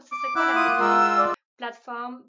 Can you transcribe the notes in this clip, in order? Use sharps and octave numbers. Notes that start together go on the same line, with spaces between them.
D6
E4 F#5 D6 E6
F4 D#6
G#3 F4 A#4 E6
D5